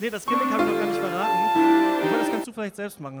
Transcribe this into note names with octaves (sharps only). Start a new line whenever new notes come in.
C4 D4 C#6
D3 G3 F4
A5
G3 D4 E4 C5
D#4 G4